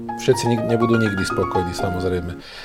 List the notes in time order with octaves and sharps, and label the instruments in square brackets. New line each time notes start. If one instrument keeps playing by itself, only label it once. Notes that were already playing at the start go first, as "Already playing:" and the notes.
Already playing: [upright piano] A#2 A#3 F4
[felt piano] G#5
[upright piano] A#2 A#3 F4 [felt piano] A#5
[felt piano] G#5
D#5
F5
[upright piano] A#2 A#3 C#4 F4 [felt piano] C#6
[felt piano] F6
G#6
F6
[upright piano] A#2 A#3 C#4 F4 [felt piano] D#6
[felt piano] C#6
G#5
[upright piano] D#3 G#3 C#4 F4 [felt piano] F5
[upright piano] C#4 F4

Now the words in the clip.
všetci nebudú nikdy spokojní samozrejme,